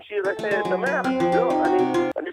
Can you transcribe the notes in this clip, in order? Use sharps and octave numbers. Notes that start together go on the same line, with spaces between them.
A4
A3
G#3
F#3
B4
C4
F3
G4
D#4
F#4
C3
F4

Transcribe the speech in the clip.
שיר שמח? לא, אני, אני